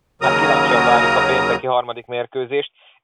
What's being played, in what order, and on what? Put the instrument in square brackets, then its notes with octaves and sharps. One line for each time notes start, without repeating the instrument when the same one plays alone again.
[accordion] D#2 C#3 F#3 A#4 A#5 D#6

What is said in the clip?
Hát kíváncsian várjuk a pénteki harmadik mérkőzést.